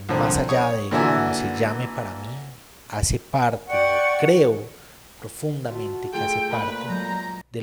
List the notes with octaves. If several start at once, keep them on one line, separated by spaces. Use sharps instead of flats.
C2 D3 F3
C#5 C#6 D#6
A#2 D3 E3 F#4 E5 G#5
D5 F#5 G5 C#6
F4 F#4 E5 A5
A3 F4 G#4 A4 G5
A#2 B4 C5
F#3 G#3 A#5 G6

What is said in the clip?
más allá de cómo se llame para mí, hace parte o creo profundamente que hace parte de